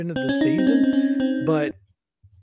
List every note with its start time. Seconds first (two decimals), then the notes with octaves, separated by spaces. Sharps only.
0.16 C4
0.29 C#4
0.41 D#4
0.58 C4
0.67 C#4
0.84 C4
0.93 C#4
1.20 C4